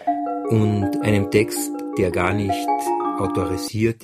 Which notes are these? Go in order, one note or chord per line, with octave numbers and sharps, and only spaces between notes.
D#5
D4 F5
B4
G#4
F4
D4 D5
B4
G#4
F4
D4
B4
G#4
F4
D4 D#5
B4 F5
G#4 G#5
F4 A#5
D#6
D4 D6
D4
B4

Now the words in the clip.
und einem Text, der gar nicht autorisiert